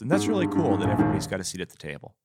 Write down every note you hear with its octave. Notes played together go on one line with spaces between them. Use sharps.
G#2
G#2
G2
G2
G#2
A#1 A#2
D#2 D#3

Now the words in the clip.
And that's really cool that everybody's got a seat at the table.